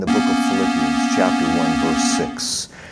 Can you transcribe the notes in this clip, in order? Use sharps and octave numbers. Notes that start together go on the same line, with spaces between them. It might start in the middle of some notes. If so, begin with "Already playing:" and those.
A#3 B3 C#4